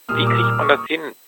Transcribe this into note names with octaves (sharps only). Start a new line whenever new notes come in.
A#2 G3 A#3 D#6 F6
D6 E6
F6
D6 E6
C#6 D#6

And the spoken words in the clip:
Wie kriegt man das hin?